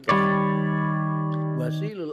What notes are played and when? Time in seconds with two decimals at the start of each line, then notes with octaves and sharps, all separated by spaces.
0.09 D#3 G3 C#5 D5 B5 A6